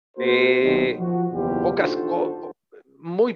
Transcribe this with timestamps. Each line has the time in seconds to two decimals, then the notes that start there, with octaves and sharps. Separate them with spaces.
0.17 A#3 F#4 G#4 A#4 C5
0.62 B1 D#3
0.99 F3 F#4
1.32 F#1 E2 B2 F4 G4
1.77 D4 D#4 F4 F#4 A4 C5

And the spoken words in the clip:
eh, pocas, muy